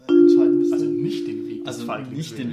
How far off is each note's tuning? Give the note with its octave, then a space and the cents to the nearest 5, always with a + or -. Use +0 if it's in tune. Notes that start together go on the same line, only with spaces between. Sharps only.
D4 +0 F4 +0